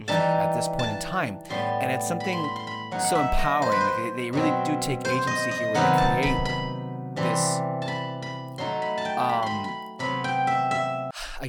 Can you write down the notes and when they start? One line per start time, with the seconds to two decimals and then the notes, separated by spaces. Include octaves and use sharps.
0.08 E3 G3 D#4 A5
0.79 A5
1.50 A2 G3 B3 C6
2.20 B5
2.33 C6
2.44 B5
2.56 C6
2.67 B5
2.91 F#3 B3 D#4 F#5
3.04 F#5
3.15 E5
3.39 D#5
3.62 C5
3.72 B4
3.81 C5
4.33 B2 F#3 C4
5.05 C5
5.27 D#5
5.51 D#5
5.74 C3 D#3 F#3 B3 D#4 F#5
5.98 A5
6.23 B5
6.45 B5
7.16 C3 E3 G3
7.82 A5
7.88 B5
8.22 B5
8.58 F#3 A3 D#4 C6
8.82 B5
8.98 A5
9.05 G5
9.29 B5
9.43 B5 C6
9.64 B5
9.99 C3 F#3 B3 B5
10.24 G5
10.47 E5
10.71 E5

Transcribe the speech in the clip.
mm-hmm. at this point in time and it's something so empowering like they, they really do take agency here when they create this um I